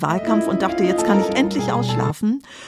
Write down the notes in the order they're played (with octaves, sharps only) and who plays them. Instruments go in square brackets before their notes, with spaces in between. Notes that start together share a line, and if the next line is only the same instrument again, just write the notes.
[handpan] A3 [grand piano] E5
[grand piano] D#5
[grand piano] E4 E5 [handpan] F4
[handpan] C#4
C#4
[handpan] C#4 [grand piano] F4 F5
[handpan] A3 [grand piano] D#4 D#5
[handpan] A3 [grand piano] A4 A5
[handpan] C#4 [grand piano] A#4 A#5
[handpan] G3
G3
[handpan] B2 [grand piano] G#4 G#5
[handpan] B2
[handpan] B2 [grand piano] A4 A5